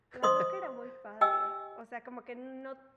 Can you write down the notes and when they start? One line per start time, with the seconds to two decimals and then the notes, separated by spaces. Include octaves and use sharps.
0.22 C5 D#5 C6 D#6
1.21 G4 D#5 G5 G#5 E6